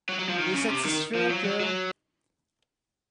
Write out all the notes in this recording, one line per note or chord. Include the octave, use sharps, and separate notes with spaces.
F#3
F#3
F3
D#3
C#3
C3
D#3
F3
F#3
F#3
F#3